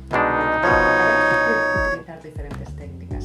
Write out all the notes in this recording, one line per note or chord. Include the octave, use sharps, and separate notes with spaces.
B2 G#3 D4 D#4
B2 F3 C#5